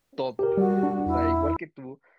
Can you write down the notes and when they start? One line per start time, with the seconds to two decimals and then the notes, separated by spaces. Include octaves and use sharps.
0.39 G4 A#4
0.57 G3 F#4
0.83 D4
1.06 E2 E4